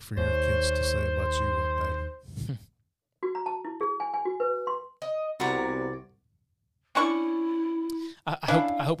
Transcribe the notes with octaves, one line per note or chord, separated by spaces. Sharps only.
D#2 C5 C#5
C6
F#4
A#5
A5
E4
G#4
G#5
G#5
F#4
B4
C6
D#5
C2 C3 B3 F#4 C#5 D5 A#5
C#4 D4 E4 C#6
C#4 D4 E4 F5